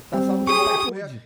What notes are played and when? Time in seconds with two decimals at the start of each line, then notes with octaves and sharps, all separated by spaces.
0.14 G3 C4
0.47 G4 G#4 C#6 D#6